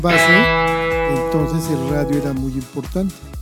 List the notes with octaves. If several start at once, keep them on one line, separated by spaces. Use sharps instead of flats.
E3 E5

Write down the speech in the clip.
base, entonces el radio era muy importante,